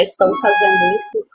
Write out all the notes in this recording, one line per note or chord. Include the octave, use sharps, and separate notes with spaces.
E6
C#6
G#5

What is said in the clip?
estão fazendo isso